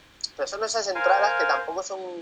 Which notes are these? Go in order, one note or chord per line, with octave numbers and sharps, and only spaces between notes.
A#4 C5 F5 G#5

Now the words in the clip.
Pero son esas entradas que tampoco son